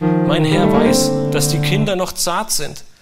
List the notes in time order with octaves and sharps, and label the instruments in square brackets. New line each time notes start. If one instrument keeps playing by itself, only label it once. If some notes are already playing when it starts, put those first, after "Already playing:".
Already playing: [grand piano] D#3 [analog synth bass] F3
[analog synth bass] D#3
[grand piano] G3
A3
A#3
[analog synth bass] D3 [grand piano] C4